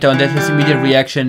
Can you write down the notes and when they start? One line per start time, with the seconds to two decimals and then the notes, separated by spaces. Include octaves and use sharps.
0.14 E3
0.37 G3
0.61 E3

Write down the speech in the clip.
down that his immediate reaction